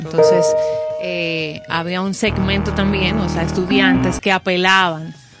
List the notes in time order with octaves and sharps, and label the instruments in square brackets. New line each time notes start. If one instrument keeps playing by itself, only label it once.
[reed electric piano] A#4 D#5
[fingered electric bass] D#1
C4
B1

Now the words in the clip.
Entonces, eh, había un segmento también, o sea, estudiantes que apelaban